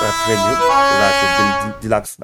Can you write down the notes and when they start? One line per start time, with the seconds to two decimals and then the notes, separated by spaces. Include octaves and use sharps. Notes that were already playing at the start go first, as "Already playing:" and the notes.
Already playing: E4 E5
0.60 B4
0.69 C#4 C#5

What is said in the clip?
e, premium versiyonu, del- del- deluxe